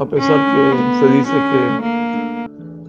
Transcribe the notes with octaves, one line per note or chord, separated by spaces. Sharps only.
C#4
B3
C#4
A#3